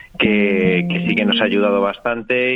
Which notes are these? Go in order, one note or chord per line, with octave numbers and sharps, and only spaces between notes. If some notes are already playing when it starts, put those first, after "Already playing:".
G#3
F3
A#3